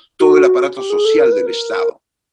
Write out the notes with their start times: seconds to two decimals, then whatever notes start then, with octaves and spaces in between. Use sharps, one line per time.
0.20 F#4
0.76 G4
0.90 G#4
1.05 A4
1.18 A#4
1.32 B4
1.46 A#4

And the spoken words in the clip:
todo el aparato social del Estado.